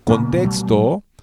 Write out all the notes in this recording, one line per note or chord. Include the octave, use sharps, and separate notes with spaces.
A#2 C#3 A#3 B3
A#2 F#3 A3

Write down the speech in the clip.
contexto